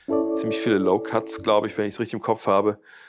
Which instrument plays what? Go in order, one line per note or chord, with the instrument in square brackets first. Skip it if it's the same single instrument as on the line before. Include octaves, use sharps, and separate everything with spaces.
[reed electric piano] C#4 E4 A4 C#5 D5